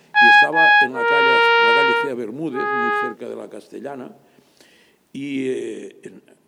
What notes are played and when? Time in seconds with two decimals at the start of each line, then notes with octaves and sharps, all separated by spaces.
0.16 G#5
0.55 G#5
0.95 A#4
2.54 G#4